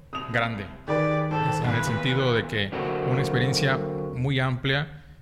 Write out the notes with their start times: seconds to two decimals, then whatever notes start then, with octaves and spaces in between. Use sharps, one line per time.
0.13 C2 D#6 F7
0.88 D#3 G4 G#4 B4 D5
1.31 G#2 A4 G5
1.65 B1 E2 A#2 B4
2.72 D3 F#3 A#3 C4 F#4